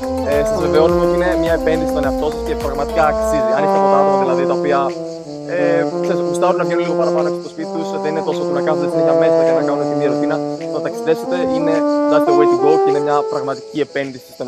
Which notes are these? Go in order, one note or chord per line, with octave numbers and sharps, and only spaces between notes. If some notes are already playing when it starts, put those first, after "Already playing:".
Already playing: C4
A3
F3
E4
C4
A#3
A3
G3
F3
E3
D3
D3
F3
F3
G3
F3
E3
D3
E3
A#3
C4
D4
F4
G4
A4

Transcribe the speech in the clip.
ε, σας βεβαιώνουμε ότι είναι μια επένδυση στον εαυτό σας και πραγματικά αξίζει. Αν είστε από τα άτομα δηλαδή τα οποία ε, ξέρεις, γουστάρουν να βγαίνουν λίγο παραπάνω έξω από το σπίτι τους. Δεν είναι τόσο του να κάθονται συνέχεια μέσα και να κάνουν την ίδια ρουτίνα. Το να ταξιδέψετε είναι that's the way to go και είναι μια πραγματική επένδυση στον